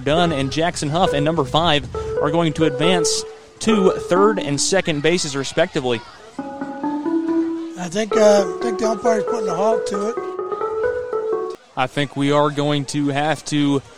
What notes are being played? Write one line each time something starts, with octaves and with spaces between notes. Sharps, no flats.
G#4
B4
A4
B4
B4
A4
A4
G#4
D4
C#4
C#4
D4
E4
E4
A4
G#4
F#4
F#4
G#4
B4
A4
A4
B4
G#4
F#4
G#4
G#4
A4
B4
A4
F#4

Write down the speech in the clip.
Dunn, and Jackson Huff and number five are going to advance to third and second bases respectively. I think uh, I think the umpire's putting a halt to it. I think we are going to have to